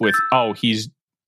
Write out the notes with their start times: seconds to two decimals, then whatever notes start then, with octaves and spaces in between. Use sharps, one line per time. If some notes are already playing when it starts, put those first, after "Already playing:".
0.03 G6
0.09 A6
0.14 E6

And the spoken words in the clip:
With oh, he's